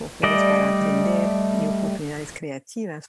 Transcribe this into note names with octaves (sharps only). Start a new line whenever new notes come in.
G3 A3 D5 D#5